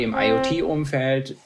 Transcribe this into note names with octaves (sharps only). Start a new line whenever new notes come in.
C4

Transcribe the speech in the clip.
im IoT-Umfeld